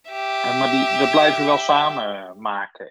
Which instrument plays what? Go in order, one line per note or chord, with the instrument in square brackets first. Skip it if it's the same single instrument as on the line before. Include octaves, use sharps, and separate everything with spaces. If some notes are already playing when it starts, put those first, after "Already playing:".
[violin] G4 E5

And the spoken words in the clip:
Eh, maar die, dat blijven we wel samen maken.